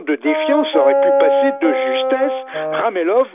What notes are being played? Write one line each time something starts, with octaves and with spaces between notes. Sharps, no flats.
D#4
C#4
C4
D#3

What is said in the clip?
de défiance aurait pu passer de justesse, Ramelov